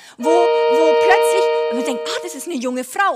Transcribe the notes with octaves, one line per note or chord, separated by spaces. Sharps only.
A#4 D#5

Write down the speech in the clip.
wo, wo plötzlich man denkt, ah, das ist eine junge Frau.